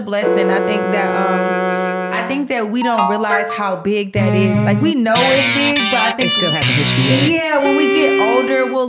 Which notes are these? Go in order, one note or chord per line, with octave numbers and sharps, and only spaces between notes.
F#3 F4 A4 B4
A#5
F5 G#5 A#5 C#6 D#6
A4 F5 F6 G6 G#6 B6
D6
A#2 G#3
A#2 C#3
F3 G3
A#2
G4 D5
D5
B1 B2
C#4 G4